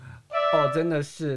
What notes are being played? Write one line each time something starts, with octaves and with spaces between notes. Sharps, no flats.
D5 E5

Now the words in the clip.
哦，真的是。